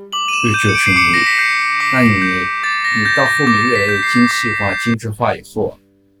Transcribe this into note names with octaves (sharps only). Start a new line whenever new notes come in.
D6 F#7
D#7
E7
G6 D#7
C#7
D7
C7
D6 C#7
A#6
B6
G6 C7
D6 B6
G6
D6 A6
A#6
G6 A#6
A#6
D6 A#6
B6
G6
C7
D6
G6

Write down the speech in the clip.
越具有生命力。那你，你到后面越来越精细化、精致化以后，